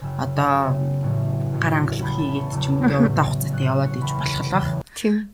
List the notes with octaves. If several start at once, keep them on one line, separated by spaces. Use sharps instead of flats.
F#1 F#2 C#3 F#3 E6
F#1 F#2 C#3 F#3
A1 A2 F#3
A1 A2 F#3
E1 E2 C#3 F#3 B5
A5
C#6
E1 E2 C#3 F#3 E6
A1 A2 F#3
A1 A2 F#3 F#6
E6
C#6
F#1 E2 C#3 E3 B5
F#1 E2 C#3 E3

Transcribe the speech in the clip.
одоо гар хангалах хийгээд ч юм уу тэгээ удаан хугацаатай яваад иж болох л баг. Тийм.